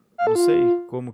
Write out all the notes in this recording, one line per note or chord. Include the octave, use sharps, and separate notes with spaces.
F5
A4
F4